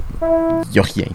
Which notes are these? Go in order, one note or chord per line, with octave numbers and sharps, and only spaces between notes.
E4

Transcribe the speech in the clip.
il y a rien.